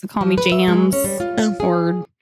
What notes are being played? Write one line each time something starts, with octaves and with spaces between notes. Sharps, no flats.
F3
B4
E5
G#3
C#4
G3
F4
G#4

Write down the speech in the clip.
to call me Jams Oh. or